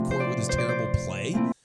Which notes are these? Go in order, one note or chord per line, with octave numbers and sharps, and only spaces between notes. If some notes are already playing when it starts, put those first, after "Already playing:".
Already playing: C3 F3 A3 D4
C5
D5
C5
D5
C5
A#2 A3 C4 E4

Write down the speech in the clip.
court with his terrible play.